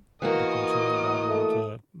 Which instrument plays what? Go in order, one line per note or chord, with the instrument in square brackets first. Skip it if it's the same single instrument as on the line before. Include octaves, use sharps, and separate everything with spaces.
[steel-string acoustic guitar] E3 A#3 F#4 [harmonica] A#4 D#5 [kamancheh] D#6
[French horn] A3